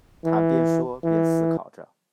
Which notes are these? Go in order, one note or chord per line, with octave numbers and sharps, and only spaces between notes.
E3
E3